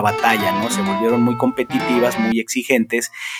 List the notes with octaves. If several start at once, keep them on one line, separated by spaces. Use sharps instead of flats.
A4
G4
F#4
B3 E4
B3
D#4
G3
E4
A4
D#3
E3 A4
F#3
G3